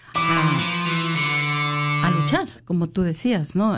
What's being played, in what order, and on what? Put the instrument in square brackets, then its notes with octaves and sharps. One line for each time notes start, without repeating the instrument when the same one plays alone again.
[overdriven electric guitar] E3 [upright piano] D6
[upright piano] C6
[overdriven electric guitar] F3
E3
D3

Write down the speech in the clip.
a a luchar, como tú decías, ¿no?